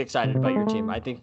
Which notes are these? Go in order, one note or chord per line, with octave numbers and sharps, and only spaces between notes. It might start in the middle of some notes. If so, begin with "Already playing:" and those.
C3
C3
C4
G#3
A3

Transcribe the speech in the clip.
excited about your team. I think